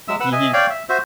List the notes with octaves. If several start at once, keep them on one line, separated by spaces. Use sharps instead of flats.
F#3 G#3 E5 E6
B4 F#5 E6
D#5 E5 G#5
C#5 D5 F5 G5
E5
F#4 C5 E5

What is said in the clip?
wie